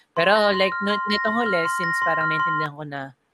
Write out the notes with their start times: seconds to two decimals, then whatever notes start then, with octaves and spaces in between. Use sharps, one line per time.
0.17 C6
0.36 A#6
0.54 C6
0.72 F6
0.90 C6
1.10 A#6
1.27 C6
1.46 F6
1.65 C6
1.84 A#6
2.02 C6
2.21 F6
2.40 C6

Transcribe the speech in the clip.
Pero like, no, nitong huli, since parang naintindihan ko na,